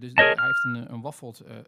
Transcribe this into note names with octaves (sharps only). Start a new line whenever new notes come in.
G#4 A#4 C#5 D#5 A5
F6